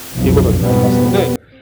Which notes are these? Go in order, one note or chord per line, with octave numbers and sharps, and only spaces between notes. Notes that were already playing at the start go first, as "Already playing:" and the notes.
B1 F2
F2 B2 G3 B3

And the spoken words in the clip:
いうことになりますので、